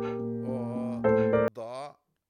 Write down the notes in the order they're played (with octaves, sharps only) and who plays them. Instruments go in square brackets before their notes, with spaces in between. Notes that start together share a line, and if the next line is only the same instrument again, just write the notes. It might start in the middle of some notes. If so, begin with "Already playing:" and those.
Already playing: [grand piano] A#2 G4 A#4
A#2
A#2
A#2
A2 A4 C5
A#4 D5